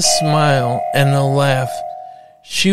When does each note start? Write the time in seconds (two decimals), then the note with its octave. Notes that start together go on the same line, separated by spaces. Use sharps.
0.04 D#5 F5 F#5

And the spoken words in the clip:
smile and a laugh. She